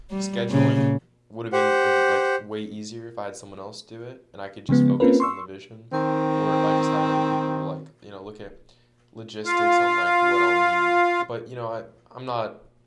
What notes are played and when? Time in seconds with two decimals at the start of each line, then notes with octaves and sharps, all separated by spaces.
0.11 G3
0.50 A#2 C#3
1.53 G4 C5 F#5
4.69 C#3 F3 G#3 B3
5.00 A#3 C4 C#4 F4 A#4 B4
5.20 C6 C#6 E6
5.93 D#3 C4
9.45 F4 F5